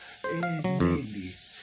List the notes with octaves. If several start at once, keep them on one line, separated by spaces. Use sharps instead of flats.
C5
F5
F#3
F2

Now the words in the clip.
e nele,